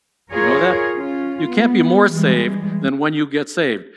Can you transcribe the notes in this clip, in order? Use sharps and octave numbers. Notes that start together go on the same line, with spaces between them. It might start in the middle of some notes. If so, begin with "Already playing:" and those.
F4 G#4 A#4 C#5
C#4 F4
B3
E3 G3 G#3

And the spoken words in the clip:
Do you know that? You can't be more saved than when you get saved.